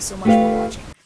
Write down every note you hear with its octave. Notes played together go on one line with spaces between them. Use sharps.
A3 F4 G4 B4 F5